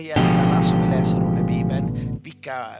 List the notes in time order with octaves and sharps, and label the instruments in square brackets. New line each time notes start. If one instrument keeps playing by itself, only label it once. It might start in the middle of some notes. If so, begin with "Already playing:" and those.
[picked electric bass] A1 B2 D3 [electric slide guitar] F3 G#3 G4